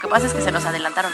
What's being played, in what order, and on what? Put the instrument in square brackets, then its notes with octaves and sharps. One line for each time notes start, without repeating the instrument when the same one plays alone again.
[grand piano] G#4
D#2 B4
D4
D#3 G3 D#4